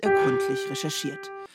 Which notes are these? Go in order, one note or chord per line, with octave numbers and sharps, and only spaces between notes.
G4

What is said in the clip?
er gründlich recherchiert.